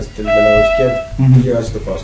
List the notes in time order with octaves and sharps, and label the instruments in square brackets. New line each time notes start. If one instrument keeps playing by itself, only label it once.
[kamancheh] E5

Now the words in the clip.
este- del lado izquierdo. Ujú. Tú llegabas y topabas